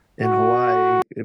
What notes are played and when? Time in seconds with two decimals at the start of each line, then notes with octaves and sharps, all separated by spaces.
0.22 F#4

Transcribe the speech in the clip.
in Hawaii